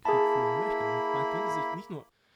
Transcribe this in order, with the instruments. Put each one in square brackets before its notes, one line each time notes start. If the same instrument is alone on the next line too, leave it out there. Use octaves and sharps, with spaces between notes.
[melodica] A#3 E4 B5 [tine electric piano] G#4 A5